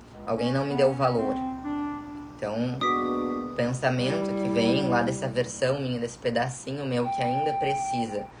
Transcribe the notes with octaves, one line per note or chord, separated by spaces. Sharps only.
C#2
C#4
C#4
B3
C#4
C4
D4
G#3 A#3 B3 D4 F#4 D6 D#6 B6
G3 E4
G5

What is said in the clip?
alguém não me deu valor então, pensamento que vem lá dessa versão minha, desse pedacinho meu que ainda precisa.